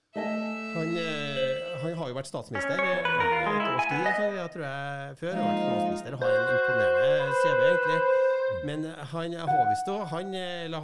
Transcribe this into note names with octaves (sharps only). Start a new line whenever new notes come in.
A3 D#5 E5 G#5
C5 F#7
C#4
C#5
E2
B4
A#4
F4
G#3
E4
G#5
B3
D#5
F3 G#3 A#3 D#4 F4 F5
F#4 C5
B4
F#5